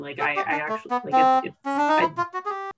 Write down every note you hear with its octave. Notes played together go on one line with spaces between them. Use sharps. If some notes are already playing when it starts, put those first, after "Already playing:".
A4
G4
D4
A3
B3
C4
C#4
D4
D#4
E4
F4
F#4
G#4
G4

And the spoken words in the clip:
Like I, I actually like it's it's I.